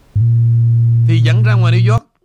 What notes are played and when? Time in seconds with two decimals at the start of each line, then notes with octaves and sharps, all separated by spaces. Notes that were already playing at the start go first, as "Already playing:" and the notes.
0.16 G#2
0.21 A#2